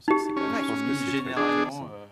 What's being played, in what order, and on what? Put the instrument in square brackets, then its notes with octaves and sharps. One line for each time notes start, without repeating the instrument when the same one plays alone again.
[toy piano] D#4 G4
[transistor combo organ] C#4
D4 G#4